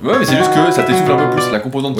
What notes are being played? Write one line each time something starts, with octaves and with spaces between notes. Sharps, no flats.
C#5
D#3
F#4
E4
E5
F#3
B2
F4
D5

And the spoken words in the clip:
Ouais, mais c'est juste que ça t'essouffle un peu plus. La composante Oui.